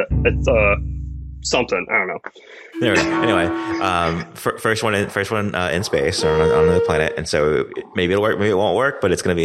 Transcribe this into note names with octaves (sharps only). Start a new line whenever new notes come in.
C2 F#2 B2 D3
E4
G#1
E2 B2
A#4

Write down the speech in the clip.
Uh, it's uh something. I don't know. There. anyway, um, fir- first one, in, first one uh, in space or on, on another planet, and so maybe it'll work, maybe it won't work, but it's going to be